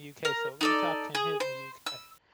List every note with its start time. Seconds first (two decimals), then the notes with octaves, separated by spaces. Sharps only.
0.25 A#4
0.61 D#4 A4 D5
1.15 G#4
1.40 C5
1.86 E6